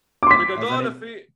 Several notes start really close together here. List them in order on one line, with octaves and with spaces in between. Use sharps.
D6 C6 B6